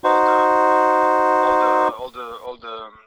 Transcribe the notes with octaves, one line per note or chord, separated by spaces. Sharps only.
D#4 F#4 C5